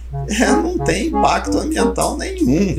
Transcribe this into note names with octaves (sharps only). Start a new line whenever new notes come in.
C#3
G#3 C#4 G#4
C#3
G#3 C#4 G#4
G2
G3 C#4 G4 A#4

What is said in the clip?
é, não tem impacto ambiental nenhum.